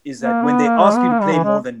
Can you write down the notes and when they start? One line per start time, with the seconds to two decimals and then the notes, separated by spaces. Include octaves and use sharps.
0.20 A#3
0.43 B3
0.66 A#3
0.81 G#3
0.96 B3
1.11 A#3
1.22 G3
1.33 E3
1.44 G#3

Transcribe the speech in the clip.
is that when they ask you to play more than